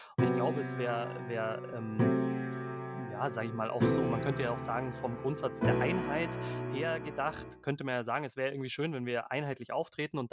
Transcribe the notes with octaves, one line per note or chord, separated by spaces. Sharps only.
C3 F#3 B3
C3 F#3 A3 C4
D2 C3 E3 A3 C4
B1 B2 A3 E4 B4